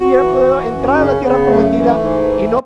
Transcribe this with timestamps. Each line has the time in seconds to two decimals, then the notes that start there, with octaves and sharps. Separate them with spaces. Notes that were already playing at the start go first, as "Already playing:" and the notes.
Already playing: F#4
0.18 E3
0.44 E3
0.70 F#2
0.95 C#3 C#4
1.21 C#3 B3
1.47 F#2 A3
1.72 E3
1.98 G#2
2.23 E3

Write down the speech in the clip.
hubieran podido entrar a la tierra prometida y no